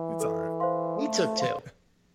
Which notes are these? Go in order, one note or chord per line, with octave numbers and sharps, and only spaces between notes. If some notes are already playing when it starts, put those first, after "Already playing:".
Already playing: E3
A4
C5 F5 C6
A3 A4
C5 F5 C6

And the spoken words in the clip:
It's all right. He took two.